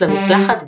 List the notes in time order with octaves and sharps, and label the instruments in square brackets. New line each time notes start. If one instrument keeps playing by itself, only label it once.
[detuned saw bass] G3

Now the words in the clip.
למקלחת,